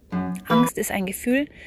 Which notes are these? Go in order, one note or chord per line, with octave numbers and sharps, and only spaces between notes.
F#2
E3 B4